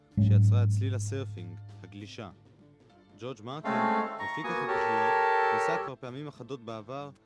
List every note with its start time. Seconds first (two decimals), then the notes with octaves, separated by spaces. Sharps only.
0.17 G#2 F#3 C#4
3.64 G#3 A3 C4 C#4 A4 F5
4.19 A#5 C#6
4.44 A#3 B3 F#4 G#5 C#6 D#6
4.68 G4 A4 A#4 C#5 A5